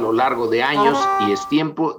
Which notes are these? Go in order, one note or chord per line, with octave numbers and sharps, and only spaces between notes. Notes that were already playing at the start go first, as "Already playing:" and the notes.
G#3
A#3
C#4
G4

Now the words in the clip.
lo largo de años y es tiempo